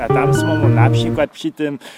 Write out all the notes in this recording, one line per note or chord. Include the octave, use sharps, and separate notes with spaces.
C#3 G4
A2 D#4 F#6
A#2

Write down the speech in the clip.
A tam smo mu na przykład przy tym